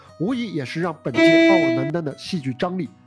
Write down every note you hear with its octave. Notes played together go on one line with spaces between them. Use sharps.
E4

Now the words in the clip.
无疑也是让本届澳网男单的戏剧张力